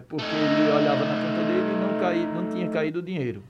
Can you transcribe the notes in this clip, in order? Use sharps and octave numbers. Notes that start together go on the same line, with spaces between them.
A3 D#4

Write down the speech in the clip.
Porque ele olhava na conta dele e não, caí, não tinha caído o dinheiro.